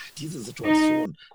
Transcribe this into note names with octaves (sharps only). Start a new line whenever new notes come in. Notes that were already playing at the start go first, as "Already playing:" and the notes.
D#4